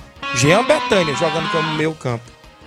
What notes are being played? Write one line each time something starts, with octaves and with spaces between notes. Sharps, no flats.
C#4
C4
B3
A3
G3
A3
G#3
A#3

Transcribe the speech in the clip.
Jean Betânia jogando como meu campo.